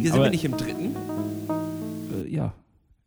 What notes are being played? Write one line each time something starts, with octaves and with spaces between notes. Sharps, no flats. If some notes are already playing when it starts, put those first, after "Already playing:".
Already playing: G#2 F#4
E3 E4
D#4
A3 D#4
F#4
E4
G#2
F#4
D#4
G#2 E4
E3 D#4
A3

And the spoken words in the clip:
Hier sind wir nicht im dritten. Äh, ja.